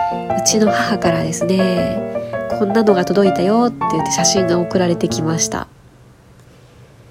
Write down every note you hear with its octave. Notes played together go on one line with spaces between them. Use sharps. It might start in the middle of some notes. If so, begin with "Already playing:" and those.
Already playing: F5 A5
F3 A#3
A#2 E5 G5
F3 A#3
A#2 D5 F5
F3 A#3
A#2 C#5 E5
F3 A#3
A#2 D5
G3 A#3 C#5 E5
A#2 C#5 E5
G3 A#3
A#2 D5
G3 A#3 C#5 E5
A#2 D5 F5
G3 A#3 E5 G5
C#3 D5 F5
F3 A3
C#3 D5 F5
F3 A3
C#3
F3 A3 A5 C#6
C#3 G5 A#5
F3 A3 E5 G5
A#2 C#5 E5
A3
A#2
A3
A#2
A3